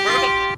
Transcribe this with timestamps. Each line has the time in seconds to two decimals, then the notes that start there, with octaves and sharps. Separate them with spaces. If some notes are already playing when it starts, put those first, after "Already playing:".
Already playing: G4
0.09 F4